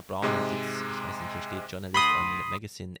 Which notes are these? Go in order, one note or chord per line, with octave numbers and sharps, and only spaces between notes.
G#2 C3 G#3
D2 B5 C6 D#6